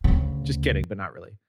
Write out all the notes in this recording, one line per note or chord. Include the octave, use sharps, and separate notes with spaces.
D2 C#3